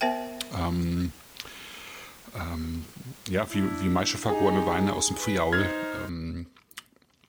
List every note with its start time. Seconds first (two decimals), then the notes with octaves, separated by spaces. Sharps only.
0.01 B3 A#4 C5 E5 G5
3.49 D4 E4
4.29 D#4 G4 G#4
5.18 B4
5.53 D#4 C5 F6 G#6